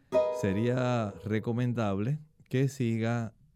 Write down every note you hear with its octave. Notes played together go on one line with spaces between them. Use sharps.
G#4 A#4 B4 D#5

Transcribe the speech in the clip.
sería recomendable que siga